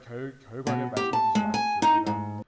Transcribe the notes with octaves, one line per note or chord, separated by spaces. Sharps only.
B2
G4
A5
G#3
G#5
D#4
G#2